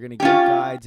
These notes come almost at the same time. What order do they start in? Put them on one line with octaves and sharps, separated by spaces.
G4 C#4 F4